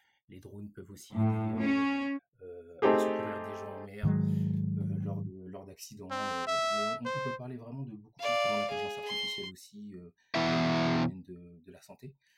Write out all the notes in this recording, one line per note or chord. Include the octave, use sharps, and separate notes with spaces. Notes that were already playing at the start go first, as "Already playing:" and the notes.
A2
C#4
A3 C4 D#4 G4 G#4
G#2 D#3 F#3 G#3
C4
E5
C5
D5 F5
G#4
C6
B2 E3 B3 E4 E5